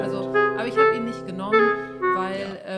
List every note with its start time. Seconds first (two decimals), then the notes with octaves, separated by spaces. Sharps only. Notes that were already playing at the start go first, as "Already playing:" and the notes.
Already playing: C3 E3 C4
0.35 G#4
0.77 A4
1.53 A4
1.59 G#4
2.02 F#4